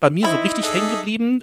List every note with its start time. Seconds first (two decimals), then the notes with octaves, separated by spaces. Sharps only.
0.23 C4 D#4 E4 E5
0.63 D4 G#4 A4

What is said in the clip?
bei mir so richtig hängen geblieben.